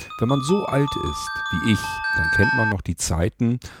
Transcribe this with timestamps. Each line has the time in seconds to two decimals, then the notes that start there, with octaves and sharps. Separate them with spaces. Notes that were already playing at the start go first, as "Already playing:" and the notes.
Already playing: D#7
0.10 D#6
0.29 D6
0.49 A5
0.68 D6
0.88 D6
1.06 D6
1.27 G6
1.46 D6
1.66 D6
1.84 A5
2.04 G6
2.24 G6
2.43 A5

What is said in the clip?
Wenn man so alt ist wie ich, dann kennt man noch die Zeiten,